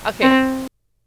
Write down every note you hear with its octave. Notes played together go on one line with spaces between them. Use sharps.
C4